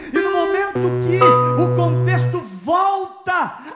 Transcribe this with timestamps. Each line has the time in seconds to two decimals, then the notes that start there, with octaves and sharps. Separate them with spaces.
0.16 G4
0.75 B2
1.21 B4 B5 D#6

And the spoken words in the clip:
E no momento que o contexto volta